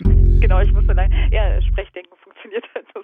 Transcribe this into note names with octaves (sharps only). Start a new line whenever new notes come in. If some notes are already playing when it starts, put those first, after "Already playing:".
F1 C#2